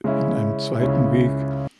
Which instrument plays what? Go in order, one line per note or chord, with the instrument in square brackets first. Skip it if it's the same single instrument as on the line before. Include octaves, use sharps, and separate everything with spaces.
[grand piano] C#3 G#3 C#4 E4
C#2 C#3 G#3 C#4 E4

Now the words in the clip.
in einem zweiten Weg